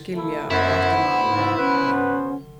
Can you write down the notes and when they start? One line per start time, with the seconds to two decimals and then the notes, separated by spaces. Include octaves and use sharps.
0.13 A3 A#3 E4
0.50 F#2 B3 E4 F#4 C5 F#5
1.26 G#2
1.58 C#4 B4